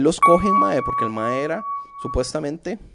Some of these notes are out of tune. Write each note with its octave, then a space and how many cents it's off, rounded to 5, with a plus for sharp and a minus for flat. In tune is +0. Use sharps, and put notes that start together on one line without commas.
C#6 +25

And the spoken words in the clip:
lo escogen, mae, porque el mae era supuestamente